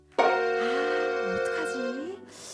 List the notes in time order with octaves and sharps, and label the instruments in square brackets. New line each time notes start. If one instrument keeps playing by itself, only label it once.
[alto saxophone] A#3 [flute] F#4 [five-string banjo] A#4 F#5 [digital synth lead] C5